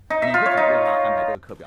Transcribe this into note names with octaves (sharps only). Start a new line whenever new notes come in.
D#4
E5
F4
C#5
D#4